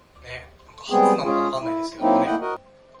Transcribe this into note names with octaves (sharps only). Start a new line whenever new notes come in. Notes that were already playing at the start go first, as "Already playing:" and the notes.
G3 G#3 B3 C4 G#4
G#3 C#4 F4 G#4
E4
F#3 A#3 C4 D#4 E4
A3 A#3 E4 D#5 F#5 G5
F#4 A#4 D#5